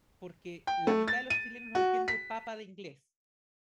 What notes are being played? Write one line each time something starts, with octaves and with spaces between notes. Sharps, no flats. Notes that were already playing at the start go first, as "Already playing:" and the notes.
G5
A3
A6
D#7
F#4
B6